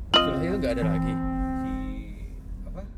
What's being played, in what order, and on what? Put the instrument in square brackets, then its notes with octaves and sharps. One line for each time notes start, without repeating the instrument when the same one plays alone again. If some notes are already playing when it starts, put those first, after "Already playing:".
[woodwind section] C4 [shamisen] F4 D#5 [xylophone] F#7
[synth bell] E3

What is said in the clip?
Setelah itu nggak ada lagi apa?